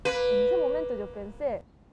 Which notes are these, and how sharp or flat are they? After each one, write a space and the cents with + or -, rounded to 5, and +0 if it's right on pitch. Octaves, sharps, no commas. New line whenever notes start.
A#3 +15 B4 +0